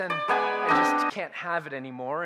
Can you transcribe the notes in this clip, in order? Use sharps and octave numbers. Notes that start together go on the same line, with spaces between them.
D5
G#3 B3 G#5 B5
B3 C4 D4 D#5